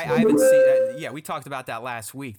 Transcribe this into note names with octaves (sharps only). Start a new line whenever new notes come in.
B4
A#3
A4
D4
C5